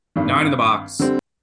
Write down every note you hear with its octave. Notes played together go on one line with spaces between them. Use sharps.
G#1 G2 D#3
D3 G3 C4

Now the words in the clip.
Nine in the box.